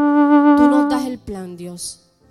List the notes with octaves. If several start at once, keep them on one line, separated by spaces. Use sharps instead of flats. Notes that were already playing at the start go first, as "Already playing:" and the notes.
Already playing: D4